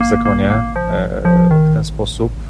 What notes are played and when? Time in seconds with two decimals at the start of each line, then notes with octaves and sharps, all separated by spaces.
0.01 A#3
0.25 A#3
0.50 A#3
0.76 F3
1.25 F3
1.51 D#3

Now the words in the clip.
w zakonie e, w ten sposób,